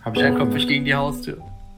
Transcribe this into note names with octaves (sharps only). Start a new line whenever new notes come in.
B3 G#4